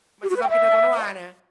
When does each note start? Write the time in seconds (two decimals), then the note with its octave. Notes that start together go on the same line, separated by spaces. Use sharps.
0.23 G4
0.30 F#4
0.36 B4
0.43 G5
0.50 E5